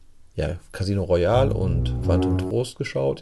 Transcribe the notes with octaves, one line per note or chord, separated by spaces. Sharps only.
G#1
B1
F#2